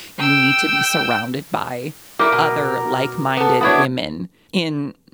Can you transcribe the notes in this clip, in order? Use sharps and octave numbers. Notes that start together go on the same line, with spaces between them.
G5 E6
G3 E4 A#4 D6
B2
B3 A4
B3 D4 E4 F#4 C#5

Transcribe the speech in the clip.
you need to be surrounded by other like minded women in